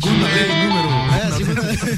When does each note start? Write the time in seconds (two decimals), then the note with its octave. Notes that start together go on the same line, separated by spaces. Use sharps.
0.06 D2 E3
0.24 G3
0.50 E4
0.71 A5
0.88 C3